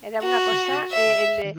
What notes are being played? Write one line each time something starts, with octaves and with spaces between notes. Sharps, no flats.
F#4
E5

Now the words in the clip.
Era una cosa...